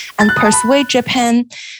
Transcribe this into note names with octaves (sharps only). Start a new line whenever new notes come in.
A6
F#6
D#6
A5
B5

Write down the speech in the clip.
and persuade Japan